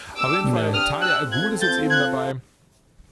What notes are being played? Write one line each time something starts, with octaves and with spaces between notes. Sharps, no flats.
D4 G4 D6 E6
D#6 F6
E6 F#6
C4 F4 A4 F#6 G#6
G6 A6
F#6 G#6